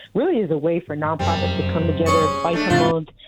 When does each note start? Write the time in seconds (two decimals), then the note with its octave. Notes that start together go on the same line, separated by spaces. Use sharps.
1.19 F1 F#2 G3 C4
2.06 C#4 G#4 C#6
2.53 A3 D4
2.70 D#1 G#2 C3 F4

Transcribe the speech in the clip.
Really, is a way for nonprofits to come together twice a month